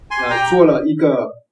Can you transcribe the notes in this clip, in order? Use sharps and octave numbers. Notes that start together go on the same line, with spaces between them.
G#5 C6
G4
G5 A#5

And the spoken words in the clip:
呃做了一个